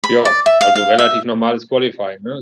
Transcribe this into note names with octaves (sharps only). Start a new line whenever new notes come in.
B5
D5
E5
F5
F5
E5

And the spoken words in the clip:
Ja, also relativ normales Qualifying, ne?